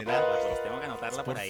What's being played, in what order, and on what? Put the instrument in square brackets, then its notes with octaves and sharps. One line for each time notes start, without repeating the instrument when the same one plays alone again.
[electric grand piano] F4 A#4 B4 D#5 F5 F#5